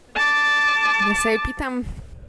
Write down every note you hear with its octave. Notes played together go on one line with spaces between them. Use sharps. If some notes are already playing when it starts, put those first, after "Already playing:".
A5 D6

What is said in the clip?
Já se jej pýtam,